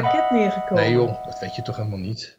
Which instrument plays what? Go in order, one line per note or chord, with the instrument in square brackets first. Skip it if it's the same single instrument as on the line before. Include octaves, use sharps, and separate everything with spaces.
[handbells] D#5 E5 F#5 B5